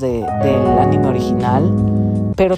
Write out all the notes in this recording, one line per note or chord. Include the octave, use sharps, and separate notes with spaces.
F#5
G#2 D#5
B3 C#5
G#4
F#3 F#4
G#2 F#4
G#2
B3
F#3
G#2
G#2
B3
F#3